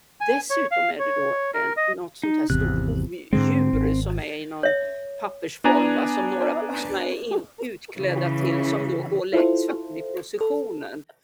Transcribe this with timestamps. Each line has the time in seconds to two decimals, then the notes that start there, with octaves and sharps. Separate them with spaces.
0.21 G#5
0.50 C#5
0.71 F5
0.99 C#5
1.54 A#4
1.77 D#5
2.23 D#4
2.50 G#1 E2 C3 F#6
3.33 G#2 D3 G#3 C4
3.73 G#1
4.63 C#5 E5
5.64 B3 D4 D5 G#5 A#5
7.97 C#3 E3
9.33 E4 F4 A4 C5
10.41 A4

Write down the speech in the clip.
dessutom är det då en, något sånt här stort odjur som är i någon pappersform va, som några vuxna är in, utklädda till som då går längst fram i processionen.